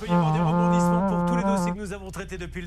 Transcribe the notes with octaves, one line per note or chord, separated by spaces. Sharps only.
F3
D#3
F3
D#3
F3
G3
F3
G3
F3